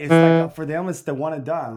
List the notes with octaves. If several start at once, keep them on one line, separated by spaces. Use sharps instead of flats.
E3